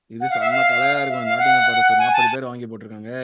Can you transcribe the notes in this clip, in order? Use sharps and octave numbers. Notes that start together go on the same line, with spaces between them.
F#5
F5
E5
F5
E5
F5
F#5
G#5
A5